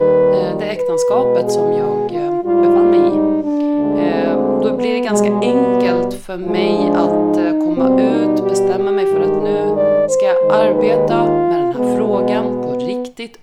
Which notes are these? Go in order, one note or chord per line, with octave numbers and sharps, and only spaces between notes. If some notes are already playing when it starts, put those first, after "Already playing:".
Already playing: D#2 D#3 G3 B4
B4
B2 G#3
G#4
F4
G#2 G3 F4
D#4
D4
D2 D3 G#3
C4
B3
B2 G3 G#3
B3
G#2 F3 G#3 F4
D4
D#4
B2 G3 C4
D#4
G4
G4
G2 D#3 G#3
G#4
D5
C5
D#2 D#3 G#3
B4
F4
B2 G#3 B3
B3
B3